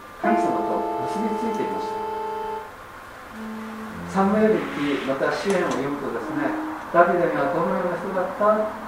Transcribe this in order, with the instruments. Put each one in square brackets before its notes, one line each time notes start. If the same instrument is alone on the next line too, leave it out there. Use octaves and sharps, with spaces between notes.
[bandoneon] G#3 A4 [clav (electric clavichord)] E4 F4
[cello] A3
F2
C#4
[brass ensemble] D#4
C5